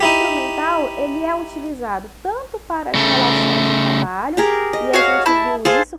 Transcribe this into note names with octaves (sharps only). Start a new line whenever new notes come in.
D#4 E4 G4
C#3 A3
G4 G#4 A#4
D#5
F#4 C#5 F5
E4 A5
F4 G#4 A4 C5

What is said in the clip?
instrumental ele é utilizado tanto para as relações de trabalho e a gente viu isso